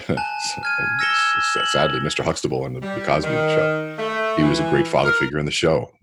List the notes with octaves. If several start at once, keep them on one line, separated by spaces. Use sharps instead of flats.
G#5 A5 F#6
F6 G#6 D#7
E6 G#6 A#6 C#7 E7 G7
F#7
G3
D#3
A3
E3
A#4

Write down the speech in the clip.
sadly Mr. Huxtable on the, the Cosby Show. He was a great father figure in the show.